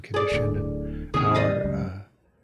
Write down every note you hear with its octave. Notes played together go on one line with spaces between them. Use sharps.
G#4 D5
D1 A2 D3
D#2 C3 D#3 C#4 G#4
G3 D#5 F5
C#2 F#2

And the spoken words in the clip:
condition and our uh,